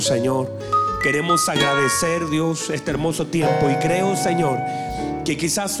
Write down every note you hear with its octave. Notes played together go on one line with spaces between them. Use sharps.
C#5
D#6
B6
D#6
A#4 C#5
C3 D#3 F#3 C5 F#5